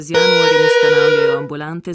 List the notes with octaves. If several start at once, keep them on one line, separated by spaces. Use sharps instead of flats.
A#4 B4